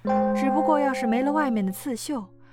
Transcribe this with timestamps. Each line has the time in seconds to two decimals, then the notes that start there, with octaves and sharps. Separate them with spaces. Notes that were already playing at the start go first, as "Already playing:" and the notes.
0.05 G#3 C5 G5